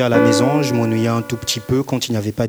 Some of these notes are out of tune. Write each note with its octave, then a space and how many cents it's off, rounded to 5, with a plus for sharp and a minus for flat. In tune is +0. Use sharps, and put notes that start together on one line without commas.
D4 -40 B4 +0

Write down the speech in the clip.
à la maison, je m'ennuyais un tout petit peu quand il n'y avait pas